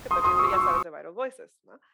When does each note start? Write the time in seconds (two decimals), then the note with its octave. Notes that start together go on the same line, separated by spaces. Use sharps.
0.11 C6 D#6
0.24 C6 D#6
0.39 C#6 E6
0.52 C#6 E6